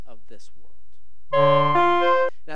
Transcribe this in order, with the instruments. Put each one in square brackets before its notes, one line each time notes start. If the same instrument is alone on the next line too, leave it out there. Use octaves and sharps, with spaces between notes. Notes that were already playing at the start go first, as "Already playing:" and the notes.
[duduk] D3 [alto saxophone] C#5 [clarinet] C6
[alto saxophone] F4
[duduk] C5